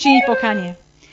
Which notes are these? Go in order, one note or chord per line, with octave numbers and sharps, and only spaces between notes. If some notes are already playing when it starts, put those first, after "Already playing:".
G#5
F#5
C#5
C5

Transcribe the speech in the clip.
činiť pokanie.